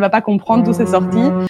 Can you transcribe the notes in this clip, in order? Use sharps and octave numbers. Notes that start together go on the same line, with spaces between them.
F#2 F3
F#3
F#3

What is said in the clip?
va pas comprendre d'où c'est sorti.